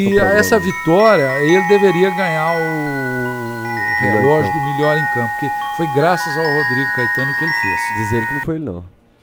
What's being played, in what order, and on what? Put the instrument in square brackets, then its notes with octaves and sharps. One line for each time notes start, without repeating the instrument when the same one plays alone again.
[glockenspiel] B5 A#6
B5
B5
E6 C#7
B5
B6
E6
B6
C#6 A#6
G#5 C#7
C#6 D#7
C#6 C#7
G#5
B6
C#6
F#6 B6
B5
F#6
F#6
B5
F#6
G#5 B6
A#6
G#5 B6
G#5
C#6
G#5
C#6
F#6 A#6
G#5
G#5
G#5
C#6
G#5
F#6 G#6
A#6
B5
G#6
B5 A#6
B5 G#6
F#6 A#6
B5 A#6
C#6 G#6
A#6
A#5
B6
A#5
D#7
A#5 C#7
F#6
F#6 A#6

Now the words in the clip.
E programa. essa vitória, ele deveria ganhar o Melhor relógio campo. do melhor em campo, porque foi graças ao Rodrigo Caetano que ele fez. Diz ele que não foi ele, não.